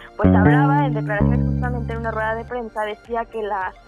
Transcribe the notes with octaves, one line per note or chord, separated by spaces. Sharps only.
F#2
D3
C#2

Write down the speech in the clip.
pues hablaba en declaraciones justamente en una rueda de prensa, decía que la